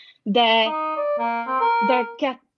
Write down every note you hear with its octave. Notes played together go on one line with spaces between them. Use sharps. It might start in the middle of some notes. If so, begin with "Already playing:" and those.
D#4
D5
A#3
C4
A#4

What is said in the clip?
de, de kett,